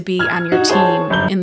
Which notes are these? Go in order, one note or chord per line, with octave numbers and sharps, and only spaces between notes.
F6 G#6
D#4 F#4
G#4 C5 C#5 A5
G1 F#2 G6 G7